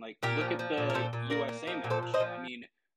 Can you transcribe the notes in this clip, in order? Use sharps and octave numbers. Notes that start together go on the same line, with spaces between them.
A#2 G4 A#4
F3
F3
A#2
A#4
A#2 A4 C5
A#2
A#3 A#4 D5
A#3
F3 D#4
A#2
A4 C5
A#2
C5 D#5
F3